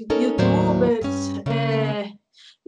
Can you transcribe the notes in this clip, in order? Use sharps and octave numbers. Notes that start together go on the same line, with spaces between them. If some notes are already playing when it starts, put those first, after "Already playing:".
C#4 D#4 A4 A#4 C#5
D#2 A2 F#3 A#3 C5 D5
G2 C#4
C#3 A#3